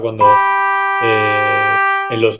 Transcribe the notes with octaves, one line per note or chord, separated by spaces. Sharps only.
G4 B5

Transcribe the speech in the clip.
cuando eh, en los